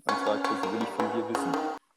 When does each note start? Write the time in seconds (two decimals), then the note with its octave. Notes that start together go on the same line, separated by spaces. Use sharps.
0.09 C#4
0.27 C#4
0.44 C#4
0.63 A#3
0.81 G3
1.00 E3
1.35 C#3
1.54 D#3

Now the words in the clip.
und zwar, Christi, will ich von dir wissen.